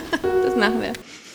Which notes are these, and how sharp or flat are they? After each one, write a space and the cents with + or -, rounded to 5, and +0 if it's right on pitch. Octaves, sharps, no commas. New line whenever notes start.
A#3 +25 F#4 +0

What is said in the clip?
das machen wir.